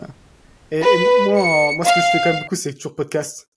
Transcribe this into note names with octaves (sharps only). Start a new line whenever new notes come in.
B4
C#7
F5